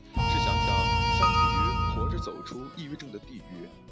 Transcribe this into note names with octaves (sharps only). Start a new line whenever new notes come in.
E1 A1 F2 A#4
D#6